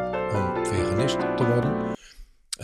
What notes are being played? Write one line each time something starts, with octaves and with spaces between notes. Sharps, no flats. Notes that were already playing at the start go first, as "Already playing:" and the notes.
Already playing: B1 D5 F5
A4 C5
B2 G4 B4
F4 A4
B1 D4 F4
C4 E4
B2 B3 D4
B3 D4
B1 A3 C4